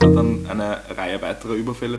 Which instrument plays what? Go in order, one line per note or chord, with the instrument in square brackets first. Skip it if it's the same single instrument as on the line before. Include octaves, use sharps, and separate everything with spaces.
[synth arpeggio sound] F2 C#3 F3 C4 D#4 A#4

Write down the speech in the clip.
er dann eine Reihe weiterer Überfälle